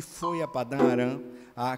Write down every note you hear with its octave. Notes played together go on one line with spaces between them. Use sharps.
B5 C6
B3 C4 E4 F#4 G4 B4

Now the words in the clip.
foi a Padã Arã, à